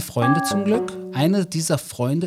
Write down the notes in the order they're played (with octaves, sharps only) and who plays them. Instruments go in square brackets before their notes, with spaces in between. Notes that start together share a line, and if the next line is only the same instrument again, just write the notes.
[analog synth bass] C#4 [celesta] G5 D6 G#6
[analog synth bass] G#2 [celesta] D5
[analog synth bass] F#3